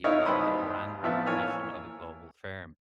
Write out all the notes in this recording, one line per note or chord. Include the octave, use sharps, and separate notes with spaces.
D#4 E4 A#4 C#5 D#5 F5
G#1 D#2 G3 B4 C5 D#6
A1 A2 F3 B3 E5
E3 A#3 C#5 G#5 F6